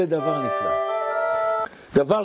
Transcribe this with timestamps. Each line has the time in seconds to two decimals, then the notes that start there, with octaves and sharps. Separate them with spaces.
0.18 G4 E5
0.38 E5
0.41 D5
0.64 E5
0.87 A4 E5
1.02 D5
1.09 A#4
1.15 E5
1.33 A4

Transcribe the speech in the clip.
דבר נפלא, דבר